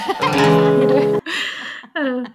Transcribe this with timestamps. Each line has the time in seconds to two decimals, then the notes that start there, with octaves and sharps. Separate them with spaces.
0.22 D3
0.27 G3
0.33 C#3
0.38 G#3
0.44 E3